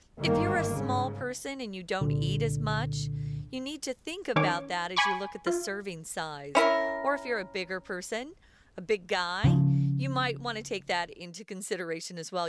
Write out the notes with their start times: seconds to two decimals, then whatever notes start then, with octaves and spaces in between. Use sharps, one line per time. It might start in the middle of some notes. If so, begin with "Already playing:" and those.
0.19 G1 G#2 D#3 G3 A#3
0.73 G#2 C#3
2.01 C2 A#2 D3
4.36 D#3 C#4 C#5 D6
4.96 G#5 B5 C#6 D6
5.47 F4
6.55 C#4 E4 A#4
9.44 C#3 F3